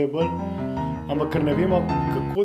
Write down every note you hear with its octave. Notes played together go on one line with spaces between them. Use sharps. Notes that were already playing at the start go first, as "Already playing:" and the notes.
F2 A#5
G3
C3
D#2 A#5
D#2
D#3
E1
G#3
E2
C#2 A5
C#2